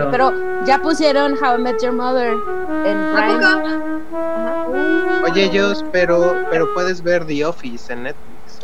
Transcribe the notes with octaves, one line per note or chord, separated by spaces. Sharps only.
G#4
F#4
A4
G#4
F#4
D#4
E4
F#4
C#4
D#4
F#4
E4
F#4
A4
G#4